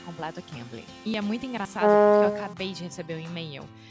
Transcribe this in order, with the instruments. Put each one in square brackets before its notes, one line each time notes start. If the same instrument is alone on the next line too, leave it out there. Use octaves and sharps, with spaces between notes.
[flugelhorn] G#3